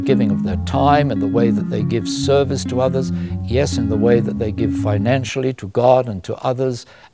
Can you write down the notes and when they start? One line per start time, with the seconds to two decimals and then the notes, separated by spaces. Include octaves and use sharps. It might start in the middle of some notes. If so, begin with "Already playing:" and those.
Already playing: C#4
0.10 G#3
0.31 D#3
0.52 F2
0.73 C#4
0.95 C#3
1.16 C#4
1.38 G#3
1.59 F3
1.80 C#3
2.01 C#4
2.23 F#2
2.44 F#2
2.65 C4
2.87 F3
3.08 F#2
3.30 F#2
3.51 F2
3.72 C#4
3.94 G#3
4.15 C#3
4.37 F2
4.58 C#4
4.79 G#2
5.01 G#2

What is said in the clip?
giving of their time, in the way that they give service to others, yes, in the way that they give financially to God and to others